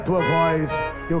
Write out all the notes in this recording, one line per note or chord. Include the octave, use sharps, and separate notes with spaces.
G#4 B4
A#4 D#5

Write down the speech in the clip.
tua voz. Eu